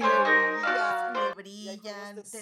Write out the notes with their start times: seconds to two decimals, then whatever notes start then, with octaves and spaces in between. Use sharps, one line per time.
0.01 D4 C5 C#5 G#5
0.25 D#4 A#4
0.63 F#4 D5 F5
1.15 C5 D5